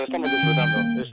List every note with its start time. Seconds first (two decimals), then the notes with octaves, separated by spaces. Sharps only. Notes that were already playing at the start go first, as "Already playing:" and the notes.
0.08 C4
0.25 C#4 G5
0.43 D#3
0.60 G3
0.76 A#3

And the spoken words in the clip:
estamos disfrutando. Es